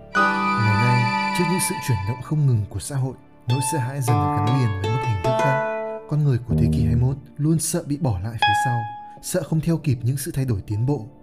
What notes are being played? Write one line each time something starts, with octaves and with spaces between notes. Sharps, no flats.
G2 E3 G3 A5 B5 D#6 F#6 D7
A5
D3
C#5
A4
A4
A3
B4
D#2
G#5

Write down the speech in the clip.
Ngày nay, trước những sự chuyển động không ngừng của xã hội, nỗi sợ hãi dần được gắn liền với một hình thức khác. Con người của thế kỷ 21 luôn sợ bị bỏ lại phía sau, sợ không theo kịp những sự thay đổi tiến bộ,